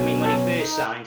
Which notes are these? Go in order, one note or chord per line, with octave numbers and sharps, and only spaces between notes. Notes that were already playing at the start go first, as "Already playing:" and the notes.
Already playing: B2 F#3 C#4
A4
D#4